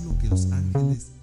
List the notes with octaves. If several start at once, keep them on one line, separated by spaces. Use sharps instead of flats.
E1
F#2
C#3